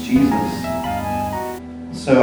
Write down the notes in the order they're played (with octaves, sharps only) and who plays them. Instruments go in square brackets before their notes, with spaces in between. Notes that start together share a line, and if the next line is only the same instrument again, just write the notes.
[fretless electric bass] D#1 F2 A2 [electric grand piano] B3 [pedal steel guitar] F4 G#4
[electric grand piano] G#5 A#5
[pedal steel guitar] E5
[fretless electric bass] D2 G2 [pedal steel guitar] D#5 A5 B5 [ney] F5
[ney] G#5
[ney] F#4 [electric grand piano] A#5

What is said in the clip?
Jesus. So